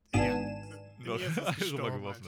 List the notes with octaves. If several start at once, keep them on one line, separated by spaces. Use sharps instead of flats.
G#1 G#2 B3 D4 G#5 E7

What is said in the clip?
Ja, Noch rübergeworfen